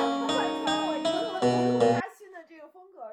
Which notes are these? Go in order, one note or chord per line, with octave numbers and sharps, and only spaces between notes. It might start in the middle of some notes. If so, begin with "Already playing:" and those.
Already playing: A#3 C#4
D#4
D#4
E4
B2
A#2